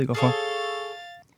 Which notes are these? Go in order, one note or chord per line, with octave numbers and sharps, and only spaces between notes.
G#4 A4 C#5 F5 A6